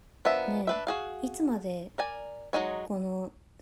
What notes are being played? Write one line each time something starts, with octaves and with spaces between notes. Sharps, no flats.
F3 B3 D4 A#4 E5
D4 B4 E5
F#4 G#4 F5
A#4 D5 G#5
F#3 G#3 D#4 C#5